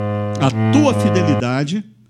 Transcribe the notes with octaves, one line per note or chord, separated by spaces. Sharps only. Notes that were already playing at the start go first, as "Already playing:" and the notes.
Already playing: G#2
A2
G#2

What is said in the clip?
a tua fidelidade